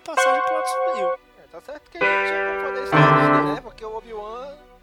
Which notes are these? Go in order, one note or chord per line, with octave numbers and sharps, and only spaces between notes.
C5 F#5 C#6
G3 G4 B4
D3 D#3 C4 D4 E5